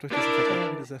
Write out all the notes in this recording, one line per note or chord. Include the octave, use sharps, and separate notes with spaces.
D4 E4 A#4 D5